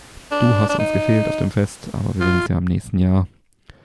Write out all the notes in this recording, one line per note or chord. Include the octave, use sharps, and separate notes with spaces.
D4
D4
D#4
F4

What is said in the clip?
Du hast uns gefehlt auf dem Fest, aber wir sehen uns ja im nächsten Jahr.